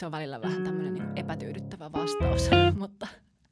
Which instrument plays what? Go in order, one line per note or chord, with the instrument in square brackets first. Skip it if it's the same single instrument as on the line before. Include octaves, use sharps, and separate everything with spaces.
[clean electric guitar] F#3
C#2 G#2
[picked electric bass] D4 [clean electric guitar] G#4
[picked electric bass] B1 E2 [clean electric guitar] E4 C5
[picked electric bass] F#2 D#3 [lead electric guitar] F4